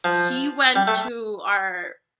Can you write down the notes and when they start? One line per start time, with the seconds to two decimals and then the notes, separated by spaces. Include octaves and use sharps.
0.04 F3
0.76 G3
0.87 A3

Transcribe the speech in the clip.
he went to our